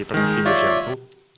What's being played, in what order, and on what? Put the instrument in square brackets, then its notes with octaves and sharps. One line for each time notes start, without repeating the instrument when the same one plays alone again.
[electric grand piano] D#3 G#3
[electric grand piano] F4 [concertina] C#5 D5 E5